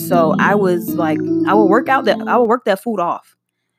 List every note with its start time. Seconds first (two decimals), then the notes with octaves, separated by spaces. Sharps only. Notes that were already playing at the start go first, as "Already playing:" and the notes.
Already playing: A2 E3
0.10 C4
0.14 G3 B3
0.34 G3
0.39 F#3 A3
0.88 A2 E3 B3 D#4
1.12 F#4
1.27 E4
1.40 D#4
1.54 C4 E4
1.86 B2 C4 E4
2.10 A3 C4